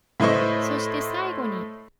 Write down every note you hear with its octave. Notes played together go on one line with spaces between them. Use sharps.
A2 E4 B4 C5 D#5 C#6